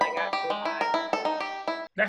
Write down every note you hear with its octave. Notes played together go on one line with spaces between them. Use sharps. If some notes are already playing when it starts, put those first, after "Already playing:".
B5
G3
G4
G#3
E4
A#4
E4
A4
D#4
G4
E4